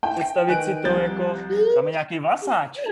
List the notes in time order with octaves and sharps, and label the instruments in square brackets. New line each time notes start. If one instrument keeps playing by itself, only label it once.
[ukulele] E4 [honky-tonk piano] G5
[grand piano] D#3 F#6 D7 [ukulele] B4 G#5
[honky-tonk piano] C2 [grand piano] F3 G6 A6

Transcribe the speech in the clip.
Představit si to jako, tam je nějaký vlasáč.